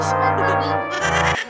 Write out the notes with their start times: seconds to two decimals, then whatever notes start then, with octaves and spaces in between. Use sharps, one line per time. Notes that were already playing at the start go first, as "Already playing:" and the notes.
Already playing: G2 D#3
0.09 C5
0.39 C#5
0.69 D5
0.99 E2 C#3 E3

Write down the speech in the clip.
comer maní.